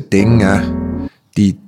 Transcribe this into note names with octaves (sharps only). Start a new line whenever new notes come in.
E1 E2 B2 F#3 A3
C#3 F#3